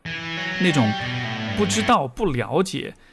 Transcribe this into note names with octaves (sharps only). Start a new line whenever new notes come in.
E3
F#3
G3
B2
A2
G2
A2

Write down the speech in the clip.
那种不知道、不了解、